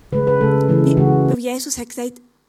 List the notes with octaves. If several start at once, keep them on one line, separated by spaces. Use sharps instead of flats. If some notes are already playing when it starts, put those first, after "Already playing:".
C#3 G#3 B4
B4
C#3 G#3 A4
C#3 E3 G#3
C#3 E3 G#3 F#4